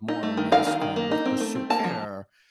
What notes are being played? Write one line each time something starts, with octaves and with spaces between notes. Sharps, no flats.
D#4
A3
D#3
D#3 F5
D#3
D#3
A#3
D#4
C4
A3
C4
A#3 A5
F3